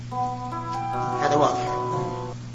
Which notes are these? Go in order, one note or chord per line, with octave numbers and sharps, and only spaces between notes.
B3
E4
G5
B2
F#4
B4
F3